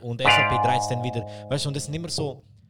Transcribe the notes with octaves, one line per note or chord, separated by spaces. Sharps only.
G#2 B4 D5 F5